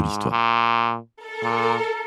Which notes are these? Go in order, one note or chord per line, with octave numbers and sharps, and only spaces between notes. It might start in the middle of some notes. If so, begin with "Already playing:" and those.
Already playing: G#2
A#2
A#2